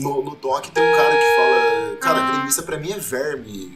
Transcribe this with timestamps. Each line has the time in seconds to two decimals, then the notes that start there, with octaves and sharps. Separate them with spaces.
0.77 A#4 G#5
2.03 C4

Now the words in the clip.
No, no doc tem um cara que fala, cara, gremista pra mim é verme.